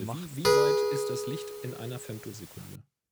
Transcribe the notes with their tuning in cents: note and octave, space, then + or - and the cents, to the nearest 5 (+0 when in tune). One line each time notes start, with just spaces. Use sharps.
G#4 +0 B4 -25